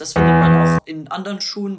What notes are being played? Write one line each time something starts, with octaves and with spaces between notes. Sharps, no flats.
E2
E2